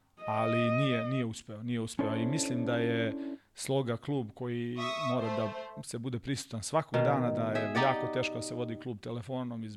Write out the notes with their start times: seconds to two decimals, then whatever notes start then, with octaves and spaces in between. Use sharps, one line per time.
0.22 D#5
1.99 C#4 D4 E4 A4 C5 C#5
4.78 E5 C#6 D#6
5.18 A3 C5
6.94 B2 D#3
7.55 G#4 E5
7.75 D#4 G4 D5 F#5